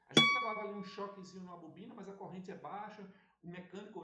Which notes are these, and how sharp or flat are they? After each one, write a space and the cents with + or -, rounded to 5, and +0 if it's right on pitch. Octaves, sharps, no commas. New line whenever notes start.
C#6 +35